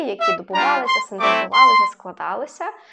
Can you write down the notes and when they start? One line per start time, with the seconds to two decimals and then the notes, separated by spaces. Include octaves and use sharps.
0.21 E5
0.54 G3 D4 F4 A#5
0.86 C6
1.19 A3 C4 E4 D6
1.54 C6